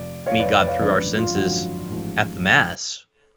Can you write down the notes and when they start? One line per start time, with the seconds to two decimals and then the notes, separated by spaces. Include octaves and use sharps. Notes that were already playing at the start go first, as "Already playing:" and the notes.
Already playing: F1 F2 F3 D5
0.26 F1 F2 F3 C#5 F5
0.40 B4 D5
0.53 B4 D5
0.67 C#5 F5
0.81 G#1 F#2 D3 F3 B4 D5
1.17 F4
1.35 G#1 F#2 D3 F3 F#4
1.89 A1 G#2 F3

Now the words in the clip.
meet God through our senses at the Mass,